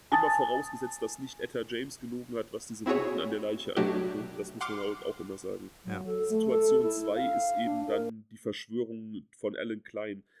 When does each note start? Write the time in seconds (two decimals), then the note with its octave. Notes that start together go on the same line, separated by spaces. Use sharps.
0.12 G#5 A5 D#6 A6
2.86 C4 E4 F#4 G#4 C#5
3.76 B2 F#3 A3 D4 F#4 G4
4.61 F#5 C6 D6 F6
5.85 F#3
6.07 A4
6.29 A3
6.51 A4
6.83 E4
7.15 F5
7.65 D4
7.87 A#4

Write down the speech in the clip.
Immer vorausgesetzt, dass nicht Etta James gelogen hat, was diese Wunden an der Leiche angeht. Ne? Das muss man halt auch immer sagen. Ja. Situation 2 ist eben dann die Verschwörung von Alan Klein.